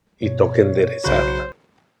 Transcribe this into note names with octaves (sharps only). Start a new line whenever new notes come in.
G2 B2 C#5
B1 C#3 F#4 C5 A#5 B5 F#6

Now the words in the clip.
y toque enderezarla.